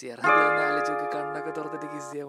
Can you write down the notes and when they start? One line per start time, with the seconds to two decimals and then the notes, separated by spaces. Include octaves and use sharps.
0.24 F4 G#4 D5